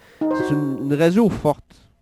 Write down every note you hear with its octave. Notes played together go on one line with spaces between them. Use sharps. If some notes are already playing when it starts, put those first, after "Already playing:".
D#4
C5
F#4